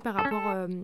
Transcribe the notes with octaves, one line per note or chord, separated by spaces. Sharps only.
A4
C#4
A4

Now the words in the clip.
par rapport euh,